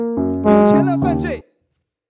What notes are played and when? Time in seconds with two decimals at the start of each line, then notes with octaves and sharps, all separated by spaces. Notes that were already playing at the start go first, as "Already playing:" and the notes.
Already playing: A#3
0.17 F#2
0.45 F#3 G#3
0.74 C#3
1.02 D#2